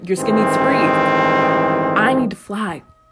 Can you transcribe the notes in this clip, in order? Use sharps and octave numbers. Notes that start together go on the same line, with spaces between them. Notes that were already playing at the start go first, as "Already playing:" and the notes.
A1 G2 D#3 E3 G#3 C4